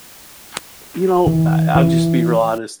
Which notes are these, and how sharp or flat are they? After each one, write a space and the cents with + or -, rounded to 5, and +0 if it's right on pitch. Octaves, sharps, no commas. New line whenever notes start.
E3 -40
E3 +10